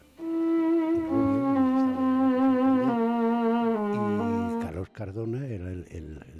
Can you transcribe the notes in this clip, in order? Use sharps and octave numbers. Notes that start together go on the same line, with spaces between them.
E4
C#4
C4
C4
A#3
G#3
A#3